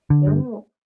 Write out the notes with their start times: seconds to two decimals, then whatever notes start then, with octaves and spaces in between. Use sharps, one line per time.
0.10 D3
0.27 G2